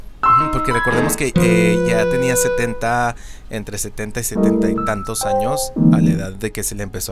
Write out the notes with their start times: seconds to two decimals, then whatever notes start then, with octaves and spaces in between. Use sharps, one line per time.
0.23 C6 E6
0.40 D#4
0.71 B5 G#6
0.90 E2 A3 D#4
1.36 F3 B4
4.35 G3 A3 E4 A#4 D#5
4.78 E6
5.21 C5 G5
5.76 D3 E3 G#3 A#3 C4 D#4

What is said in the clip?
Porque recordemos que eh, ya tenía 70, entre 70 y 70 y tantos años a la edad de que se le empezó